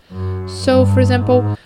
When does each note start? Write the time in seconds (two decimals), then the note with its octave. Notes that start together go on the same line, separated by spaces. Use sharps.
0.12 F#2
0.68 G2
1.23 G#2